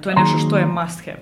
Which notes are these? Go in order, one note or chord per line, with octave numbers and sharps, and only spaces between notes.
D#3 F#3 A#3 D#4 G#4 A#5 C6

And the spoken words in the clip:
To je nešto što je must have.